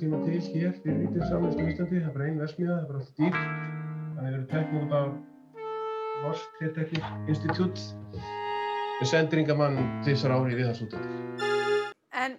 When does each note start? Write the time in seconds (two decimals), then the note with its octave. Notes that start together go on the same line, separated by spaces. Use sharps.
0.13 G3 C#4 A#4
0.88 G#2 G#3 A3 C4 C#4
1.19 B1 B2 F3 G3 E5 F5
1.42 A#3 D4 G#4 A4
1.57 E2 D4 D#4 B6 C7
3.32 D3 D#3 A#3 E4
4.50 D#3 C4 D4 F5
5.56 A4
6.94 G#2
8.23 G#4 A#5
9.77 A2
10.52 A6
10.93 B2 F4
11.38 G#4 F6 A6